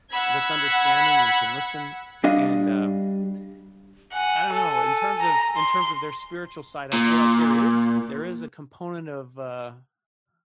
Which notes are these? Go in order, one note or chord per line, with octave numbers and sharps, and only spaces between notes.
F#5 B5 E6 G#6
G3 D4 D#5 F5
F#5 G#5
A4
A#5
C6
A#2